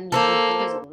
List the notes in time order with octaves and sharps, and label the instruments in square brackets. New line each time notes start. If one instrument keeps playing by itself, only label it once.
[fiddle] A#3 [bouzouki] A4 B4 C5